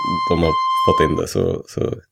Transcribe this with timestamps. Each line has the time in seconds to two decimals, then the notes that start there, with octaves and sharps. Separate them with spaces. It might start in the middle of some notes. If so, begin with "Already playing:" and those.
Already playing: C6
0.43 C6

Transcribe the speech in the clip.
de har fått in det så, så